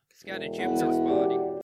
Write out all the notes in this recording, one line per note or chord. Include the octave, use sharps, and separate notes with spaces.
E1
E2 F#4 C#5 F#5
G4 D5